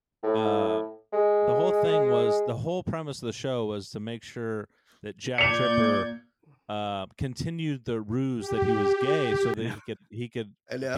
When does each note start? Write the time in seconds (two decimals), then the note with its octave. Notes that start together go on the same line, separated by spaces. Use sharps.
0.23 A2
1.13 G#3
5.38 A#2 D5 G6 G#6 C#7 F7
8.38 G4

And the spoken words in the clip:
uh, the whole thing was the whole premise of the show was to make sure that Jack Tripper uh, continued the ruse that he was gay, so that he could he could I